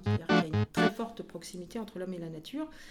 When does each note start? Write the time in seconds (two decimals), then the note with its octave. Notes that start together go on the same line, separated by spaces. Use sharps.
0.06 G#2
0.29 F3 A3 D4 F#4
0.53 G#2
0.77 F3 A3 D4 F#4